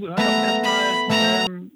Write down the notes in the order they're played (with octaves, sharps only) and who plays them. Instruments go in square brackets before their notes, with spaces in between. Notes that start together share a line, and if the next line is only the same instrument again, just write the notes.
[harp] A3 B3 [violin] A#5
[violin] B5
[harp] A3 B3 [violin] A#5